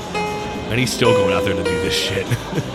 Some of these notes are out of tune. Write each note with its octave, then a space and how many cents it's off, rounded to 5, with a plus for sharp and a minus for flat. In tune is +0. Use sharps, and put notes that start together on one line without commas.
G#4 +20
B4 +20
A#4 +25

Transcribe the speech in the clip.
and he's still going out there to do this shit.